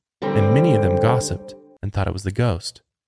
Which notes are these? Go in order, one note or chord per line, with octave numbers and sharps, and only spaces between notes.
D3 G3 C4